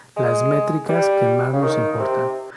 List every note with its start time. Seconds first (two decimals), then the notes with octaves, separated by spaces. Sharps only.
0.16 G#3
0.89 G3
1.53 C#3
1.62 D#3
1.99 C3